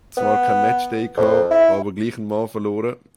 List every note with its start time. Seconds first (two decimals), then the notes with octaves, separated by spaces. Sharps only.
0.17 B3
1.17 F2
1.51 E4